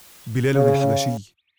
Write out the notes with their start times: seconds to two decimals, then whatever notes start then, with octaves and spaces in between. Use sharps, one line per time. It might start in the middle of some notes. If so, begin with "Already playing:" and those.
0.55 C#3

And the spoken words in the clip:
بلال الحبشي